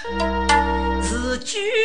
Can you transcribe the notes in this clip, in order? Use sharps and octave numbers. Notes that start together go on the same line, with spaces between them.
C2 A#4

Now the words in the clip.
是举